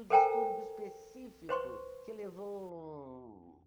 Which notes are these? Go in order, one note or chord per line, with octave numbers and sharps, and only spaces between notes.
A4 A#4 C5 G5 G#5 A#5
B4 C5 C6 C#6